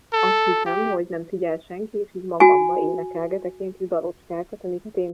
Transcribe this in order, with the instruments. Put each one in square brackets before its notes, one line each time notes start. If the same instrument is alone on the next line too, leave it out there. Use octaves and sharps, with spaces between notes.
[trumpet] A4
G4
[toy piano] F#4 G#5